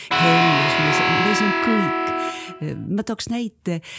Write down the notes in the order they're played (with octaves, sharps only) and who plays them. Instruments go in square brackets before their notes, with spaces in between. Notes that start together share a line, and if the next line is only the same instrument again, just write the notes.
[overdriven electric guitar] E4 F#4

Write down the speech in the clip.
hellus, meis, meis on kõik. ma tooks näite